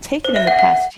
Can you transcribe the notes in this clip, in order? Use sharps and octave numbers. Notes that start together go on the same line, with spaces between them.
C5
E5
F#5
F#5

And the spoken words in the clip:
taken in the past